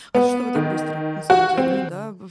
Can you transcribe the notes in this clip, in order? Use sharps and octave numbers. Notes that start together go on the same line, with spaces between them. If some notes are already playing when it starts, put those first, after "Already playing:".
B3
D#3
F#4
C4